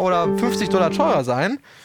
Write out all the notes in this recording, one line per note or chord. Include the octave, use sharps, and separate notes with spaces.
A4
G3 G4
G2 A4
G3 G4
G3 F4
F4